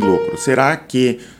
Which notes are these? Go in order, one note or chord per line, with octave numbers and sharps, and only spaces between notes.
A#4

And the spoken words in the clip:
lucro? Será que